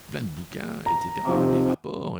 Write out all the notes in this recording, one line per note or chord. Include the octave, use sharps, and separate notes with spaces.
A#5
C3 F3 C4 D#4